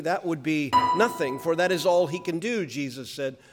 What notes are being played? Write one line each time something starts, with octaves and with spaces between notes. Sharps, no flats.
B5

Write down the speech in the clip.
That would be nothing, for that is all he can do, Jesus said.